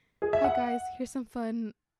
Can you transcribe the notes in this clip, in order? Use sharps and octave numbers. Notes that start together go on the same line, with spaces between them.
G#4
E5
F#5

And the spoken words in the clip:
hi guys, here's some fun